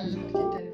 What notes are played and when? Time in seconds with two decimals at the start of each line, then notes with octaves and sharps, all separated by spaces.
0.03 A#1 A#2 F3
0.34 G4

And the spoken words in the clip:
harus kerja dari